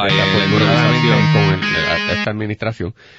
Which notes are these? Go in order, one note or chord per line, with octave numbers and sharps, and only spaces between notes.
D#3
G#3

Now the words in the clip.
hay, desafortunadamente con el, esta administración,